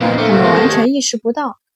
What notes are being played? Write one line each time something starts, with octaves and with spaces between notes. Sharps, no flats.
F2 A#2 B3 D4 F5 G5
A3 A4 D6
C#2 A3 F#4 C5
D#2 C3 G#3 A#3
A5
G4 C#5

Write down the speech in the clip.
他们完全意识不到。